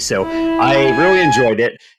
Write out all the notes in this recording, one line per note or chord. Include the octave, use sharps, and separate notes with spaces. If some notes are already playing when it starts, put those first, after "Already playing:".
E4
G#5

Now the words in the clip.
So I really enjoyed it